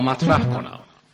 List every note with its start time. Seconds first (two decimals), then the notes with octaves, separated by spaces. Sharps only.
0.21 E3
0.27 C#4
0.32 G#2
0.38 A#3
0.43 B2